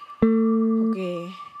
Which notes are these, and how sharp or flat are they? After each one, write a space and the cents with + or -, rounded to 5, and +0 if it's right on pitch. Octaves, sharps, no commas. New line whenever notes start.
A3 +30